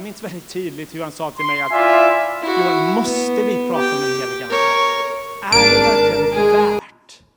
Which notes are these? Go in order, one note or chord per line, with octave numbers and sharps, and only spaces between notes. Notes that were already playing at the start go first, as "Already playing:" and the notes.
C6
E4 F4 D5 E5 G#5
E4 F#4
B3
G4 G5
A#4 C#5
G#1 D4 A#4 A5 D7
G#3 G#4